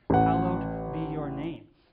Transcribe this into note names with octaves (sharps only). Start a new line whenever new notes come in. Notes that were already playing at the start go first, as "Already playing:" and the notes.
A1 F#5